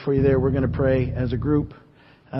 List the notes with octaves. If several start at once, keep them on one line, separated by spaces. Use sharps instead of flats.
A#1 F2 D#3 B3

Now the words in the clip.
for you there. We're going to pray as a group. Uh,